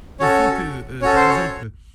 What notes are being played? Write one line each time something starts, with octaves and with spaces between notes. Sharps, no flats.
C#4 F#4 A4 C#5
C#4 F#4 A4 C#5
C5
C#5